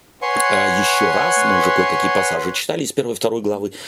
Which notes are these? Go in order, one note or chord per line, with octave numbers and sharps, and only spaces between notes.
B4 C#5 F#5 G#5 C6 C#6